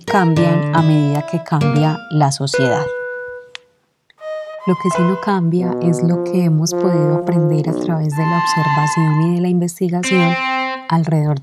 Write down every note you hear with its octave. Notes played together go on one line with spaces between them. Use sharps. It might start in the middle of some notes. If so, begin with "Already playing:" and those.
A#4
D3
E4
A#3
F5
B4
D#5
C6
B4 E5
B2
F3
F3
F3
B1
A5 C6
C4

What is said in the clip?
cambian a medida que cambia la sociedad. Lo que sí no cambia es lo que hemos podido aprender a través de la observación y de la investigación alrededor